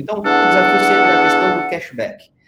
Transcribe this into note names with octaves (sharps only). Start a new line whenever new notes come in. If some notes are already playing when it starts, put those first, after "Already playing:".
E2 D4 A4 F#5